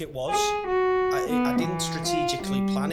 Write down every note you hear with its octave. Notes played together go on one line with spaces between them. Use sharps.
G#4
F#4
B3
E3
F4
G3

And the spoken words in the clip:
it was. I, I didn't strategically plan